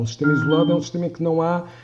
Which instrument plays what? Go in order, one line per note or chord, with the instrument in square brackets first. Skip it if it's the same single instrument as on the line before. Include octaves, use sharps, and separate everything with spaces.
[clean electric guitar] D#3 [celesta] F6
[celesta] D4 G7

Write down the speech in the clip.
Um sistema isolado é um sistema em que não há